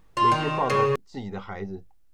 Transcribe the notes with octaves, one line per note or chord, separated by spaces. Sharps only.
F4
D#3
C#3